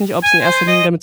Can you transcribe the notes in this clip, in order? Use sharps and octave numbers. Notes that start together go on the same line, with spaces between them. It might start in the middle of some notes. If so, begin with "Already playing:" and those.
G#5
C5
D#5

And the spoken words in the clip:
nicht, ob es in erster Linie damit